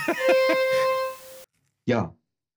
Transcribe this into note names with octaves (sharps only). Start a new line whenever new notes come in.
C5